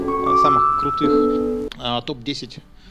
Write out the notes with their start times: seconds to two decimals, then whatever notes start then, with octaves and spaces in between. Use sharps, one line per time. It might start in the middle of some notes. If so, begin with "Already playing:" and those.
Already playing: C#4 F#4 A4
0.08 C#6
0.26 D6
0.45 E6
1.04 B3 D4 A4